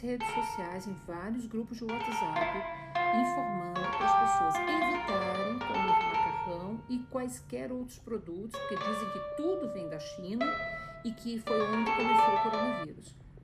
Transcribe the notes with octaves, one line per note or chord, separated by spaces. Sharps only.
A4
A#4
A#4
A4
A#4
F4
E4
F4
C#5
A#4
A4
G4
F4
F4
F4
A#4
D5
D5
D5
A#4
A4
A4
A4
A#4
C#5
C#5
D5
E5
D5
C#5
A#4
A4
A4
D5
E5
D5